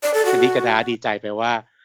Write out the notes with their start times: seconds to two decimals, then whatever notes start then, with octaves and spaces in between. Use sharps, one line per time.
0.03 D5
0.14 A4
0.25 F#4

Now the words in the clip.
กระดิกระดาดีใจไปว่า